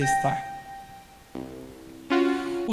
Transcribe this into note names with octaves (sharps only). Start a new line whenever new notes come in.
G5 A#6
C2
C#4 F4 F#4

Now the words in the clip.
está. O